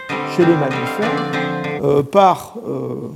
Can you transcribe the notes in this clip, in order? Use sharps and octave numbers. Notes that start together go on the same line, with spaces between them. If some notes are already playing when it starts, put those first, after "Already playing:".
Already playing: C5
D3 G3 C4 D#5
D3 G3 C4
D3 G3 C4 D#5
F5
D3 F3 C4 D5
D5
D3 F3 C4 C5
D3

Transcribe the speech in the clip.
chez les mammifères par